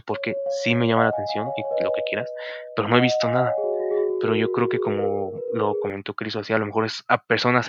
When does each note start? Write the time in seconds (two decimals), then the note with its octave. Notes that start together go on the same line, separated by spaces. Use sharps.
0.12 C#5
0.29 C#5
0.46 C#5 F5
0.96 D#5 F#5
1.13 F5 G#5
1.29 F5 G#5
1.46 C#5 F5
1.65 C#5
1.71 B4 D#5
2.97 D#5 F#5
3.09 D#5 F#5
3.21 F5 G#5
3.34 D#5 F#5
3.47 C#5 F5
3.58 G#4
3.64 F#4
3.80 F#4
3.91 G#4
3.97 F#4
4.09 F#4
4.22 A#4
4.35 F#4
4.48 F#4
4.61 F#4
4.72 G#4
4.85 B4
4.98 A#4
5.37 B4
5.48 A#4
5.64 G#4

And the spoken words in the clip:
por qué, sí me llama la atención y lo que quieras, pero no he visto nada. Pero yo creo que como lo comentó Cris, así a lo mejor es a personas